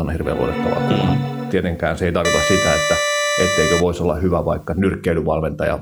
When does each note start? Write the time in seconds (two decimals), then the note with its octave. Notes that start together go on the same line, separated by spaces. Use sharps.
0.18 C#3 A#3 B4 F#5 E6 A6
2.25 D5 B6